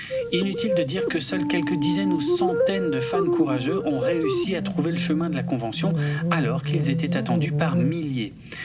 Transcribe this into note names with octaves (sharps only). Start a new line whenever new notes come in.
C5
A#4
A#4
C4
A#4
C5
A#4
C4
D4
F4
F4
A#4
C5
A#4
G4
F4
E4
D4
C4
G4
A#4
A#4
C5
A#4
G4
F4
A3
G3
F3
E3
F3
E3
D3
E3
F3
E3
D3
E3
D3
E3
F3
A3
F3
D3
D3
E3
F3
E3